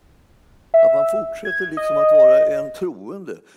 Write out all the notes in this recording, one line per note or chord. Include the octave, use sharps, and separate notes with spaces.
E5
G#6
D#5